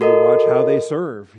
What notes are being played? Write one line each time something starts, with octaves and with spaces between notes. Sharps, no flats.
F#4 A4 A#4 D#5